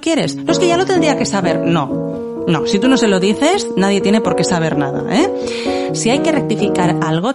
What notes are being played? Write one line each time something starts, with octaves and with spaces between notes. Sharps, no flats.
C#3
E3 A#3 C#4 E4
C#3
E3 A#3 C#4 E4
C#3
E3 A#3 C#4 E4
C#3
E3 A#3 C#4 E4
A#3
E4 A#4
A#3
E4 A#4
A#3
E4 A#4
A#3
E4 A#4
A#3
C#4 F#4 B4
A#3
C#4 F#4 B4
A#3
C#4 F#4 B4
A#3
C#4 F#4 B4
D#3
F#3 A#3 D#4
D#3
F#3 A#3 D#4
D#3